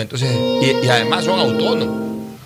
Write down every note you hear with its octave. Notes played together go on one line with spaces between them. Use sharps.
E2 A#4 C5
A2 C3 D#3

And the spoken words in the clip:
Entonces, y, y además son autónomos.